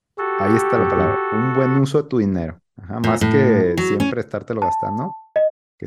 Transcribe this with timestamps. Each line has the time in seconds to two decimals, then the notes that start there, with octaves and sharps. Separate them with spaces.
0.19 F#4 G4 A4
3.04 A#2
3.21 A2
3.77 F#3
4.00 C#4
4.62 A5
5.36 D#5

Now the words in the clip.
Ahí está la palabra, un buen uso de tu dinero. Ajá, más que siempre estártelo gastando, que